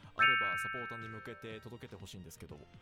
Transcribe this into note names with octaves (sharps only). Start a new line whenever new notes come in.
E6 G6 A6 C#7 D#7 F7